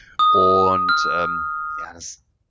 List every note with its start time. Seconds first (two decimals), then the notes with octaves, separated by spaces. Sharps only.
0.19 D#6
0.89 F6